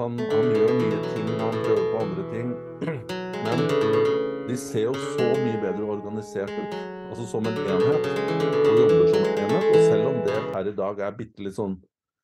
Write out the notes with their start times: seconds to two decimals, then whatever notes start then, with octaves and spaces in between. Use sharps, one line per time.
0.18 A3
0.30 D3
0.43 C#3
0.55 B2
0.68 B2
0.80 E3
0.91 E3
1.03 F#3
1.16 E3
1.27 C#3
1.39 B2
1.52 A2
1.64 B2
1.76 B2
2.00 E3
3.09 F#3
3.33 G#3
3.45 F#3
3.52 E3
3.58 D3
3.69 C#3
3.81 A2
3.93 B2
4.05 C#3
4.94 C#3
5.02 D3
5.18 G#3
5.34 G#3
6.47 G#3
6.72 F#3
7.44 F#3
7.56 D3
7.68 C#3
7.80 B2
7.92 B2
8.04 C#3
8.16 G#3
8.28 E3
8.40 D3
8.53 B2
8.64 C#3
8.77 D3
8.89 E3
9.13 F#3
9.24 G#3
9.37 G#3
9.49 A3
9.61 G#3
9.73 E3
10.28 B2
10.34 C#3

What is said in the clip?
Han, han, gjør nye ting og han prøver på andre ting. Men de ser jo så mye bedre organisert ut, altså som en enhet. Og jobber som en enhet. Og selv om det per i dag er bitte litt sånn